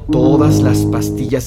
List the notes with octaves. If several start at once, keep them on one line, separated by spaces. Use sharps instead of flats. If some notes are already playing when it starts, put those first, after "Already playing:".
D#3
D#3
G#1
G#3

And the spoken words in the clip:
todas las pastillas